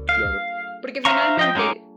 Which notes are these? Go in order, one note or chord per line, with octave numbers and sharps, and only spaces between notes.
F5
C5 E5 F5 A#5 C#6
F3 D#5 G5
F#3 G#3 C#4 D#4 D6